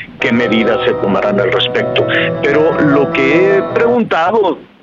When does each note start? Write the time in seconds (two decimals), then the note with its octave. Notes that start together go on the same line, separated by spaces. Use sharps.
0.20 B2 D#4
0.40 B2 C4
0.59 B2 C4
0.79 B2 D#4
0.98 B2
1.18 B2
1.37 B2
1.56 B2
1.76 A2
1.95 A2
2.15 E3
2.34 E3
2.53 A2 E4
2.72 E3 F#4
2.92 E3 E4
3.11 E3 E4
3.30 B2 C4
3.49 B2 A3
3.69 B2 G3